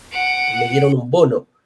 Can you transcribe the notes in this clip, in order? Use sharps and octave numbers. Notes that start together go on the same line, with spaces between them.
F#5 D7